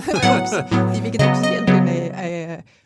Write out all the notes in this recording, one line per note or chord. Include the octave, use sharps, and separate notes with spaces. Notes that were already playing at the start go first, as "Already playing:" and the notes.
G#5
A2 F#3 B3 F#5
A2 F#3 B3
C#3 F#3 B3 D#5
D#5
C#3 F#3 B3